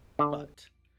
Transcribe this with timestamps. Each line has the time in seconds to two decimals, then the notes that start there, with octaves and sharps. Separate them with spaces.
0.19 D3